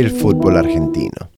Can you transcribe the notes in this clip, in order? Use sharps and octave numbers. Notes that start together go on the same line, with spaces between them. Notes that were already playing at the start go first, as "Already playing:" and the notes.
B3
D#3
E4
E4
E4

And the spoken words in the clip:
el fútbol argentino.